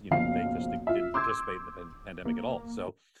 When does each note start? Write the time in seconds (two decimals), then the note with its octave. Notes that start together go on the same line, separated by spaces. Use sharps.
0.11 F#1 B1 F3 F5 C7
0.87 F4 E5
1.14 C6 D6 E6 G6 G#6
2.25 A#3